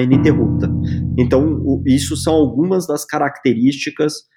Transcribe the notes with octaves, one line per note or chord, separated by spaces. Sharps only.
F1 A#2 E3 D4